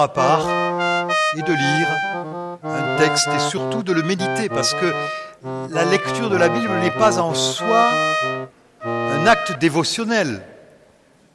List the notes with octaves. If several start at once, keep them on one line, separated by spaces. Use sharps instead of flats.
F3 D5
D#3
F3
D#5
F5
D#5
D#3 G5
F3
D3
G3
F3
D#3
F3
D#3 F5
C3
D3
D3
C3
D#5
C3 G5
A#2 D#5
D3
D3
C3
D3 D5
C3
A2
A#2 D#5
A2
C3
A#2
C3
F3 D#5
D#3
C3
A#2 D#5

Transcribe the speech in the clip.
à part et de lire un texte et surtout de le méditer parce que la lecture de la Bible n'est pas en soi un acte dévotionnel.